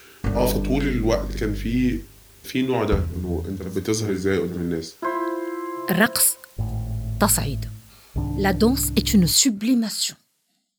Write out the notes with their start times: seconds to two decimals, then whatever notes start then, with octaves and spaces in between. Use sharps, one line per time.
0.24 G1 D4
2.92 E2
5.02 E4 F4 C5
6.58 G#1 A2
8.16 C2 G#2 D#3 D4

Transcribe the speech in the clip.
آه فطول الوقت كان في في نوع ده إنه أنت بتظهر إزاي قدام الناس. الرقص تصعيد. لا دونس est une sublimation.